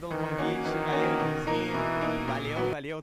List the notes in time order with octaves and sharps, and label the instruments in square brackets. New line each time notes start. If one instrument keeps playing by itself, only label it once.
[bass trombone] D#3 [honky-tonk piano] E3
[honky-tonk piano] A#3 C#4 F#4
[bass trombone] D#3 [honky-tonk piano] E3
[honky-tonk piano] A#3 C#4 F#4
B2
A#3 D#4 A#4
[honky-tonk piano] B2 [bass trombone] E3
[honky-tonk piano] A#3 D#4 A#4
A#2
F#3 B3 F#4 B4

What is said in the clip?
pelo convite. Valeu, Gilzinho. Valeu, valeu